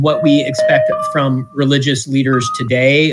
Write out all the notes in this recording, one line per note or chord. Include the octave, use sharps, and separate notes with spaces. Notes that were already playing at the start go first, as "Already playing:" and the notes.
D#5
D#5
D6
D#6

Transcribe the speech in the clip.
what we expect from religious leaders today